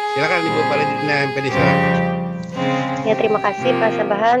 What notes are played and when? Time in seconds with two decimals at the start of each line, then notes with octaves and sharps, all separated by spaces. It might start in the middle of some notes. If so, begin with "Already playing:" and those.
Already playing: G#4
0.43 A#2 G3 C4
0.96 G#4
1.48 F2 C#3 G3 C4 G4
2.53 C#3 G#3 C4
3.05 G4
3.57 C3 F3 A#3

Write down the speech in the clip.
Silakan Ibu Paladina MPD silakan. Ya, terima kasih Pak Sabahan.